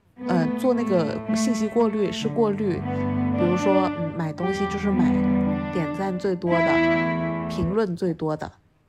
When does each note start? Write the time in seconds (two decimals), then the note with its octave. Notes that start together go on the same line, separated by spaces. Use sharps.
0.19 A2 A3 B3
0.72 A3
1.24 A3
1.76 A3
2.29 G2 D3 A3
2.82 B3
3.34 D4
4.39 E2 D3 G3 G4
4.91 B3
5.44 D4
6.49 E2 E3 A3 E4